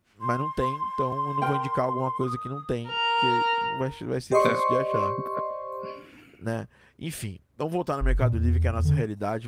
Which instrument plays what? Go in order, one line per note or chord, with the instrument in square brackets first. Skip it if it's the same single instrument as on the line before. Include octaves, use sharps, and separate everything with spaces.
[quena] C6
[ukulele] A#4 G5
[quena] D#6
[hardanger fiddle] A#4
[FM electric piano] G4 C5 D5 D#5 C6 C#6
[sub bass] F#1
A#2
E2
E2
D3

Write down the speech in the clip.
mas não tem, então eu não vou indicar alguma coisa que não tem, que vai, vai ser difícil de achar. Né? Enfim, vamos voltar no Mercado Livre, que é a nossa realidade.